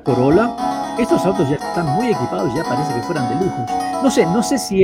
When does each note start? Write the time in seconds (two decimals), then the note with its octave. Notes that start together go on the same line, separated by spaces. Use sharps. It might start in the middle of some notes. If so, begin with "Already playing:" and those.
0.06 D#2 C#3 E3
0.31 A#3
0.58 C#2 C#3 E3 B3
0.71 C#4
0.84 D#4
0.97 E4
1.09 E2 C#3 E3 E4
1.35 D#4
1.61 G#2 E3 A#4
1.74 G#4
1.87 F#4
2.00 A#4
2.12 G#2 E3 B4
2.39 B4
2.56 A#4
2.64 C#2 B2 B4
2.77 G#4
2.90 A#4
3.03 B4
3.16 C#2 B2 C#5
3.42 F#5
3.68 F#2 D#3 F#5
3.80 D#5
3.93 E4
4.07 C#4
4.19 F#2 E3